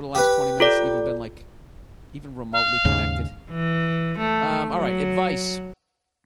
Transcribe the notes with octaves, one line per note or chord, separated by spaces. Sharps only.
G4 B4
F4 A4 D5
F5
D#2 G#2 C#3
E3
A3
F#3